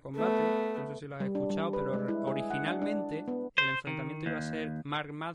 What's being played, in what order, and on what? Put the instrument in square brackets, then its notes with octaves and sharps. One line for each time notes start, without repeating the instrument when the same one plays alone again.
[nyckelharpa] A3 B3
[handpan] G3
D4
G3
B4
G#3
E4
G#4
F#5
D4
D4
B3
[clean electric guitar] C5
D#3
D#2